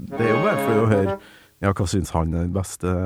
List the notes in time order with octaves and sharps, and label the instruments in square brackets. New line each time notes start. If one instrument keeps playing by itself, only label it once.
[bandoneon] C#3
[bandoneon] D#3 [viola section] G#3 D#4 G#4 C#5
[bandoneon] C#3
C#3
G3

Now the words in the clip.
det er jo bare for å høre Ja, hva syns han er den beste